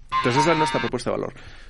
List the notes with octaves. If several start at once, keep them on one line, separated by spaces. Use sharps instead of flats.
D3 C6
C3
A#2
C3 A#5
A#5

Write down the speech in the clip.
Entonces esa es nuestra propuesta de valor.